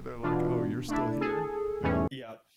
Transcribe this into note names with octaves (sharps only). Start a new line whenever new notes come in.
B2 E3 D4 F4
A3 D4 E4
G#4 A4
E2 G#2 E3 G3 A3 C#4